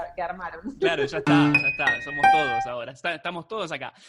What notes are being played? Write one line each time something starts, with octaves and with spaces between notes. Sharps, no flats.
D3
D#7
A#6
G5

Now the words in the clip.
armaron. Claro, ya está, ya está, somos todos ahora, estamos todos acá.